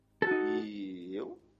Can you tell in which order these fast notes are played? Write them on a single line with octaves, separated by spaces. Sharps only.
A4 F#4 D#4